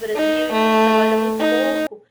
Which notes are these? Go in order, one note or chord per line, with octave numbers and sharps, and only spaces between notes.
D#4
A3
D#4